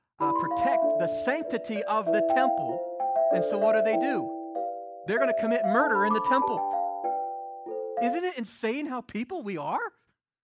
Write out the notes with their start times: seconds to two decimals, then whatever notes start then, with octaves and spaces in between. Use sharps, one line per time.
0.20 E4 G4 B4 D5 B5
0.36 C6
0.51 F5
0.61 F5
0.72 E5
0.82 D4 F4 A4 D5 E5
1.44 F4 B4 D5
1.76 D5
2.06 E4 B4 D5 E5
2.30 G5
2.38 F5
2.69 F4 C5
3.00 G5
3.16 E5
3.31 D4 F4 A4 C5 D5
3.51 D5
3.62 E5
3.93 E4 B4 D5 G5
4.55 G4 B4 D5 F5
5.17 G4 B4 D5 E5
5.48 E5
5.64 F5
5.79 D4 A4 C5 A5
5.95 B5
6.11 D6
6.26 B5
6.42 D4 G4 B4 D5 A5
6.57 G5
6.73 F5
7.04 F4 B4 D5 G5
7.66 F4 A4 C5
7.97 F5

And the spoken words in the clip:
uh, protect the sanctity of the temple. And so what do they do? They're going to commit murder in the temple. Isn't it insane how people we are?